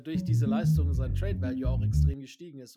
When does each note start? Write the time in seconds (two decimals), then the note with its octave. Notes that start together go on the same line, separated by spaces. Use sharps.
0.15 F#3
0.28 A#2
0.46 A3
0.63 D#3
0.75 E2
0.94 A#1
1.06 F#1
1.32 F#2
1.44 C4
1.64 A#1
1.77 G#2
1.93 D2